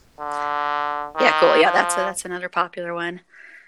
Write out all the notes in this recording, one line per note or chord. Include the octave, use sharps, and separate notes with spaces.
D3
D#3
F3